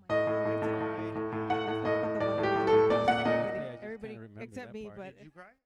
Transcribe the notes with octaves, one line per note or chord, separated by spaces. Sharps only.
A2 D#5
A2
A2
A2
A2
A2
A2
A2
A2 F#5
A2
A2 D#5
A2
A2 D5
A2
G4
A2
A4
A2
A#2 D5
A#2 F#5
A#2 D#5